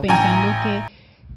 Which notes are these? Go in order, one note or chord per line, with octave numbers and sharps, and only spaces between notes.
A1 G5 G#5 A#5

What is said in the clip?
pensando que